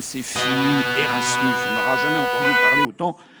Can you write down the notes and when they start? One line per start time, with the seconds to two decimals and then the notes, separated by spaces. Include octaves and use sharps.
0.36 B3 D#5
2.42 B4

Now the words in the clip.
c'est fini, Erasmus. On n'aura jamais entendu parler autant